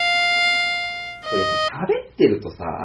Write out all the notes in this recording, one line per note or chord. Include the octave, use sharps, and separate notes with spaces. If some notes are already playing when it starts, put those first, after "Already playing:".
Already playing: F5
D#5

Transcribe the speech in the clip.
これやっぱ喋ってるとさ、